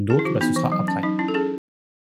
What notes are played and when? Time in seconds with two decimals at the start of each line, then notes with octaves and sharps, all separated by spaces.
0.10 C#4 G#4
0.19 E4
0.25 E3 F#4
0.41 B3 D#4
0.56 E3
0.72 F#3
0.88 C#4
1.03 F#3 D#4
1.19 C#4 E4
1.28 A4
1.34 C#4 G#4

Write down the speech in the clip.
d'autres, bah, ce sera après.